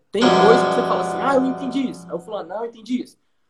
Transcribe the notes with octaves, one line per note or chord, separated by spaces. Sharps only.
F#2 B2 F3 G3 G#3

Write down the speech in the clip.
Tem coisa que você fala assim, ah, eu entendi isso. Aí eu falo, não, eu entendi isso.